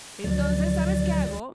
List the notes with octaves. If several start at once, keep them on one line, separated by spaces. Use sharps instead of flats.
D2 D3 F3 F#3 D5 A6